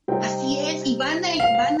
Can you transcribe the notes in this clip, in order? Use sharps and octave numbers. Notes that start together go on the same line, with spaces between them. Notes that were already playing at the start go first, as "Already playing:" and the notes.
C3 G3 C4 D#4 G5
F5
F5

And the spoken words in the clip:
Así es, y van a, van